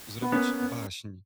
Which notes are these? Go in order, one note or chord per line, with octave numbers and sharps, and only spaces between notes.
B3
A#3 B3 C#4